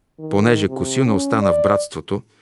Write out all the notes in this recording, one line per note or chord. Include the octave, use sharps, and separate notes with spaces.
D#3
C3
C#4
D5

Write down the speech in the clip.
Понеже Косюна остана в братството,